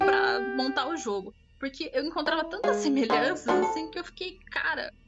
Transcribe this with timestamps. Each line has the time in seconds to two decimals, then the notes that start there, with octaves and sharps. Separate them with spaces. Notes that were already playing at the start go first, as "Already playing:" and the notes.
0.01 G4
2.26 E4
2.64 G#3 F5
3.10 D3 D#5 F#5
3.48 F3 D4 F#4
3.62 A4